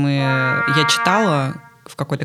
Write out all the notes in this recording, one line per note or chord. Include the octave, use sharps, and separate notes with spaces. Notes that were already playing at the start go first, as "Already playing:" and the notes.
A#3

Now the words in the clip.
мы... Я читала в какой-то